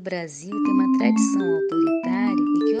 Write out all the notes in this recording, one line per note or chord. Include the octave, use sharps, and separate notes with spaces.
D4
C4
A3
C#4
G4
E4
E5
B3
D4
D4
A4